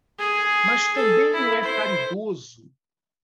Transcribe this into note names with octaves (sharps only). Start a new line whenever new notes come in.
G#4
A4
E4
C5